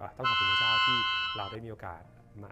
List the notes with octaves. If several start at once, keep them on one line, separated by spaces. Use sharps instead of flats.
C6 E6 F#6